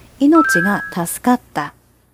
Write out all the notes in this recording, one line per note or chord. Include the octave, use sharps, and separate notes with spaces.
E6
G6
G#6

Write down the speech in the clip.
命が助かった。